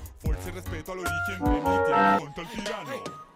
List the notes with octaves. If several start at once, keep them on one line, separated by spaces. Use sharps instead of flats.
F5
B3 D4
C#4 A#4
G2 F5 A5 A#5 E6 G6